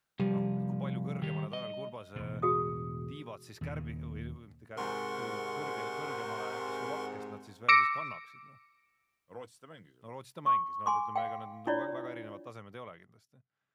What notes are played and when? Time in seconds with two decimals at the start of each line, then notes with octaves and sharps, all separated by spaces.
0.20 C3 F3 G3
1.22 D#3 G4
1.53 D#5
2.16 E1 A2
2.42 F#4 G#4 D#6
3.61 D#2 A#2 C#3
4.77 G#2 C3 A#4 F#5 C6 C#6
7.69 D6 E6 A#6 C#7 D7
10.46 C#6
10.86 G#5 C6 D6
11.16 F5 G5
11.67 D4 E4 F4 C#5 D5